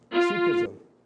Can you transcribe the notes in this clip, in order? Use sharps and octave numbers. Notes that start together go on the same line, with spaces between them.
F4